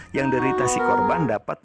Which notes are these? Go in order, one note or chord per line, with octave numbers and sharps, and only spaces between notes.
D#4
F#4
B3
A#4
G#4